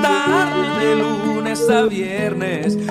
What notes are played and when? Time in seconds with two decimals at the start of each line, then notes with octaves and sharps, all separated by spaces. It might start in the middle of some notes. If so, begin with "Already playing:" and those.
Already playing: D4
0.08 G4
0.26 F#4
0.31 G4
0.55 F#4
0.78 A4
1.60 A#4
1.72 A4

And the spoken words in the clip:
tardes de lunes a viernes.